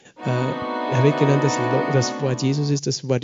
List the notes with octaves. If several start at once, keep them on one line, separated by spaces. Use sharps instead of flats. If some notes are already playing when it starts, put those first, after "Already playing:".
A3 B3 C4 D4 D#4 F#4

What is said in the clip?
Äh, er wird genannt, das, das Wort Jesus ist das Wort.